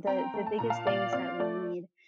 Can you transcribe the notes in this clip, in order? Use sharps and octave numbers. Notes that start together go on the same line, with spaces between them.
C4 G5 A#5
A3
A5
A#2 A#5
F5 A5
A#2 D5 F5
C4 D5 F5
A3 D5